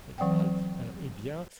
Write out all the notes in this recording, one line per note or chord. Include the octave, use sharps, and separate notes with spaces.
E3 F#3 C4 F#5 G5